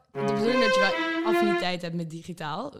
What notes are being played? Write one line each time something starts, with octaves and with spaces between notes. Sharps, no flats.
C#3
C5
E4
F4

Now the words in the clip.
de bedoeling dat je wel affiniteit hebt met digitaal.